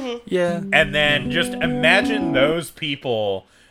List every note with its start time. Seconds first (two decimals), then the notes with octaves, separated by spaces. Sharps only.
0.48 G3
1.25 B3
1.64 B3
1.83 B3
2.03 C#4
2.21 E4